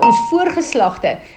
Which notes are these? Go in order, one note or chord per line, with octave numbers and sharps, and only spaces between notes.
A#5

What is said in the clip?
ons voorgeslagte